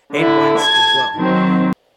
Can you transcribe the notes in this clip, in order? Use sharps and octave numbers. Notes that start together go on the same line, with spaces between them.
D3 E4
A5 G#6
D#3 F#3 C4